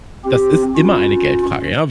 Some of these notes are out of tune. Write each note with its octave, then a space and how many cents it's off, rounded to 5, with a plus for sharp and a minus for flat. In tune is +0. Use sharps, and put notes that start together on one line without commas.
C4 +0 G4 +0
C#4 +0 F4 +40